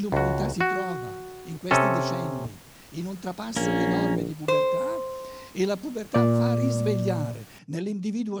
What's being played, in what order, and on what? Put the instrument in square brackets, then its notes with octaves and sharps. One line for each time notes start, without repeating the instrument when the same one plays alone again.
[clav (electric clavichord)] C#2 F#4
F#4
C3 C#4 A4
[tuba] A#1 [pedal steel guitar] A#3 C#4
[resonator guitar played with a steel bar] C5
[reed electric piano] A#2 D5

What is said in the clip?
l'umanità si trova in questi decenni in un trapasso enorme di pubertà e la pubertà fa risvegliare nell'individuo